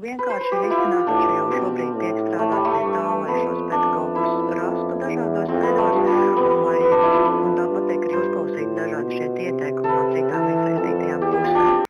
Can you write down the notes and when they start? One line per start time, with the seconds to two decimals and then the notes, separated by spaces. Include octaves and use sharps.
0.19 B4
0.30 C5
0.41 B4
0.52 G4
0.63 F4
0.70 E4
0.78 F4
1.07 A2 D4
1.51 B2 C4
1.95 A2
2.39 A2 A3
2.52 G3
2.65 A3
2.83 G2
3.27 F2 B3
3.72 F2 D4
4.16 E4
4.60 F2
5.04 E2
5.48 F2 C4
5.63 B3
5.78 A3
5.92 G2 F3
6.07 G3
6.36 F2 B3
6.80 B3
6.91 D4
7.03 E4
7.14 F4
7.25 F2 B4
7.68 G2
8.13 G2 C5
8.57 A2
9.01 B2
9.45 C3
9.84 A4
9.89 B4
10.33 E3 A4
10.78 F2 A4
11.22 E2 G4
11.32 G4
11.44 F4
11.55 D4
11.66 C4